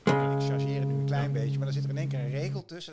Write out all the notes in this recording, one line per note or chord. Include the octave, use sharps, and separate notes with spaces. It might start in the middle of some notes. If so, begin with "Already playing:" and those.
C#3 G#3